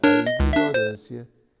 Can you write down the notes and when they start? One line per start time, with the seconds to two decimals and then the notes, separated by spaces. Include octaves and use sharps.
0.04 D4 A#4 C#5
0.27 D#5
0.40 C#2
0.53 D4 E5
0.74 C5